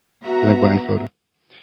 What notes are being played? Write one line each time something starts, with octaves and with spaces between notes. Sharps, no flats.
B3 F#4 E5 A#5